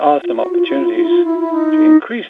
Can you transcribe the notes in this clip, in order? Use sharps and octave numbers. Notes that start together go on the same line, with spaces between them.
F4
F#4
F4
E4
F4
F4
E4
F4
E4
E4
D#4